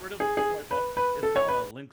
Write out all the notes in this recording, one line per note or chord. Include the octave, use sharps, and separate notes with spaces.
G#4
G#4
B4
B4
A4
C#5
B4